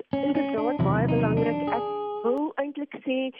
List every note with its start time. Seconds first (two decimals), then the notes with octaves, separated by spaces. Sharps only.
0.13 C#4
0.35 C#4
0.58 D4
0.79 E2 C3 D#3 F#3 E4
1.09 D#4
1.37 D4
1.67 G#4